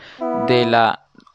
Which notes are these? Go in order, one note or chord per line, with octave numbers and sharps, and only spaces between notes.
B3 E4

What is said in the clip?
de la